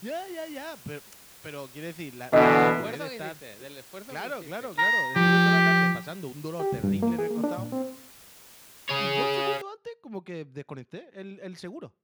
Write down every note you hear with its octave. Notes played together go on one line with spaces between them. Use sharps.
B2 D3 E3 D#5
A#5
F3 G4
G4
C#2
G2
A#3
G#4
A#3
D4
A#2
C4
G#4 C#5